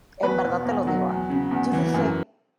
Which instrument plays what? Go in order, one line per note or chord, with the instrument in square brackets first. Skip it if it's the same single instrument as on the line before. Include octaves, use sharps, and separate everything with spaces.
[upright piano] E2 B4
B2
E2
F#3
E2
C#3
E2
E3
F#2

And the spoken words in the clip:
en verdad te lo digo. ¿eh? Yo dije,